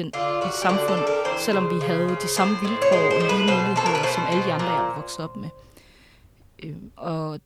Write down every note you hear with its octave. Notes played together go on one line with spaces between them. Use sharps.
D3 F4
G3 F#4
G4
D3 F#4
A4
G3
A#4
E3 C5
C#3
C#3
C#3
A2 C5
A2
C#5
G#3 C5
C5
A2
B4
B2 C5
B2 A4
A#4
B4
B2 C5
B2
A#2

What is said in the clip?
ind i et samfund, selvom vi havde de samme vilkår og lige muligheder, som alle de andre, jeg voksede op med. Øh, og